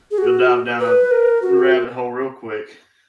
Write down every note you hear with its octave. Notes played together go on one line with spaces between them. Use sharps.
G#4
F#4
B4
A#4
F#4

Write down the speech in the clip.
You'll dive down a rabbit hole real quick.